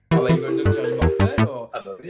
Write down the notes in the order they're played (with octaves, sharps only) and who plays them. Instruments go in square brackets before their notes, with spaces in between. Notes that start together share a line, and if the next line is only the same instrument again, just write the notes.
[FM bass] E3 [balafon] G4 A#4
[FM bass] E3 [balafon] F4 A4
[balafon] E4 G4
[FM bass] G2 [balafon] F4 A4
[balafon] A#4
C5
[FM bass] E2 [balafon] G4 A#4
[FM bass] G2
A2